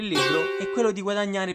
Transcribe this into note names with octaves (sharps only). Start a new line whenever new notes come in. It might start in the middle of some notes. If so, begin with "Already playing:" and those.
F#4 G4 C5